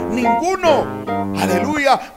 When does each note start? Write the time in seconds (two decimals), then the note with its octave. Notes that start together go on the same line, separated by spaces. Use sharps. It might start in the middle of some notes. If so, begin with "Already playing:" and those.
Already playing: F2 G#2
0.22 A#4 F5 A#5
0.64 G#2 C3 F4 A#4 C#5
1.06 G2 D#4 A#4 F5
1.48 D#4 G4 C5 F5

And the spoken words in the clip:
Ninguno. Aleluya.